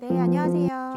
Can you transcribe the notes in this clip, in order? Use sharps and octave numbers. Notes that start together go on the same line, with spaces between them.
F3
C4
F3